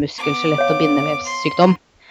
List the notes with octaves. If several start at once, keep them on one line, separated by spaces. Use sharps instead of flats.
B3 D6
C#5 F5
C6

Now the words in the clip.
muskel-, skjelett- og bindevevssykdom.